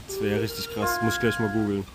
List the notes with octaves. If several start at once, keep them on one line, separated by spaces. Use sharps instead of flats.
G4
A#4
F4 G#6